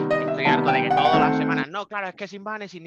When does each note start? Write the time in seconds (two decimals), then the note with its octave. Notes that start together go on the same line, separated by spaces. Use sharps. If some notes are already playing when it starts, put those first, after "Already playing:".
Already playing: C3 D#3 G3 B3
0.11 D#5
0.28 E5
0.45 C3 D#3 G3 B3 A5
0.68 G5
0.91 F#5
0.97 G5
1.05 F#5
1.13 D#3 A3 C4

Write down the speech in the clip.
que estoy harto de que todas las semanas, no, claro, es que sin Van sin